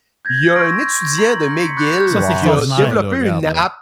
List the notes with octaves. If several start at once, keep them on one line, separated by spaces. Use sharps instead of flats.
G6 G#6 A#6
C6 C#6 E6 A#6 D7
A#5 A6 F#7
C6 B6 C#7
B5 C#6 D6 F#6 G6 A6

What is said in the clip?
Il y a un étudiant de McGill Ça, qui a développé là, une regarde, app.